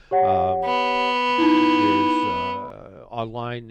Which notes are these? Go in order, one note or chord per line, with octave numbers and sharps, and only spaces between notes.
G4 C#5 F#5
B3
D#4 E4